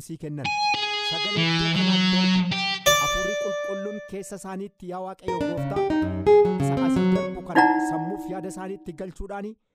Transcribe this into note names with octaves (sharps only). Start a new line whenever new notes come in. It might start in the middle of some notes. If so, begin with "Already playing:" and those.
G#5
G#4
E3
F#3
G4
D5
A#4
D4
C#3
G4
D#4
F#2
G#4
F#3
C#3
C4
F#3
C#5
D#4 E4 D5 F#5 A#5